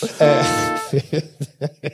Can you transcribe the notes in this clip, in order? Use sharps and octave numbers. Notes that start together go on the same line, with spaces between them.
A#3 D#4 F4 A4